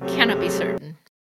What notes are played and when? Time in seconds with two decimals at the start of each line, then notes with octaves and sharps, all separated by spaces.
0.01 C3 F#3 A3
0.12 F#3
0.24 G#3
0.36 F#3 A3
0.47 F#3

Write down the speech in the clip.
cannot be certain.